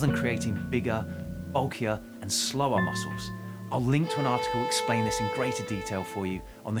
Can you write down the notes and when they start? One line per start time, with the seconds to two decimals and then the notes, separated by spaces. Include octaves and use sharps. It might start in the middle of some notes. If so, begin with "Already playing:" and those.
0.07 F2 D3 F#3 A#3 C#5 F#6
2.75 A2 F#3 C6 A6
4.05 A4 B4